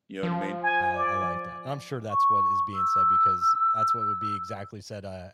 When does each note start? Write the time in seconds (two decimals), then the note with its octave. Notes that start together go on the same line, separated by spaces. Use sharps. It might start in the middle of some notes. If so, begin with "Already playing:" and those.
0.23 F3
0.63 G#5
0.96 D5
2.11 C#6
2.74 E6